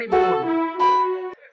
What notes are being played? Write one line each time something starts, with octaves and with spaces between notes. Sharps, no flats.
F#4 A4
E4
F#4 B5